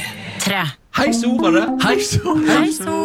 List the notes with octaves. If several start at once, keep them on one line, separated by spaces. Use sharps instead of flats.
A#3
E4
C4
G#4
D#4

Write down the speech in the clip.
Tre. Hei so, var det? Hei so! Hei, so.